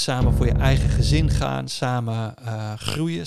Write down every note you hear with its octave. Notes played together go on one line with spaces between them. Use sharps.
G1 C#2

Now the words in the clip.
Samen voor je eigen gezin gaan. Samen eh, groeien.